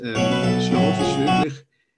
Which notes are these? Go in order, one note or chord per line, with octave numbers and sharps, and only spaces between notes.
B2 F#3 C#5
B4
B1 A4
A2 F#3
C#2 G#4
B2 F#3 F#4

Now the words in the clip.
Ähm, Schlaf ist wirklich